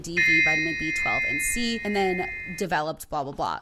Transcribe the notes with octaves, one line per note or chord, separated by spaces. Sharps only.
A6 A#6 C7 D#7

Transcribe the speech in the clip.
D, V, vitamin B12, and C, and then developed blah, blah, blah.